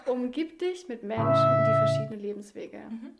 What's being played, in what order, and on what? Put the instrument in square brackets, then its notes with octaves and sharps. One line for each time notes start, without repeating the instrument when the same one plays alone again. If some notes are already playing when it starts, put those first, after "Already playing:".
[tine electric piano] A2 C#3 [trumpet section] E5